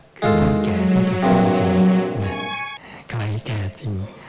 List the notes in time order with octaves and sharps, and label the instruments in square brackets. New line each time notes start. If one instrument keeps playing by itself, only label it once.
[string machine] E2 D#3 [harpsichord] G#3 F4 A4
[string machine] F#3
[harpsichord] A#1 G2 C3
[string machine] G#5 C#6